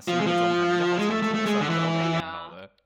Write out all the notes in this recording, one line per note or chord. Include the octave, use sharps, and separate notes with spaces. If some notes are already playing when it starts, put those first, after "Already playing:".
F3
G#3
F3
G#3
A3
A3
A3
G#3
D3
E3